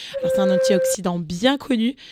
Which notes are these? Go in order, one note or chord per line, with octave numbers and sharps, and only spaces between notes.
C#5
C5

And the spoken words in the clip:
Alors c'est un antioxydant bien connu,